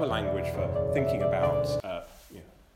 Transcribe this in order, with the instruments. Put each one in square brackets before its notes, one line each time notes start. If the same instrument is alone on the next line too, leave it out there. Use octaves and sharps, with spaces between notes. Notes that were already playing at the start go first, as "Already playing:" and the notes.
Already playing: [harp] B2 [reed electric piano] D5 E5
[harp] E2
[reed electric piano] D5
[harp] F#1 [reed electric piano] C#5
[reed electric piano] D5
[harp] B2 [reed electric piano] E5
[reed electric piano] D5
[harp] D2 [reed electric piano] D5